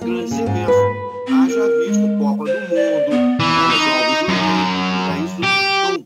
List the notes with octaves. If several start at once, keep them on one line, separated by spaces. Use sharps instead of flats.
A#3
C#3
G#2
B4
C4
A#4
G#3
C5
D5
B3
E3
D#4
F#2
G4